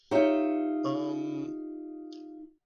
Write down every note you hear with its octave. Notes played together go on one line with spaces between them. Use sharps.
D#4 F4 G4 C#5 E5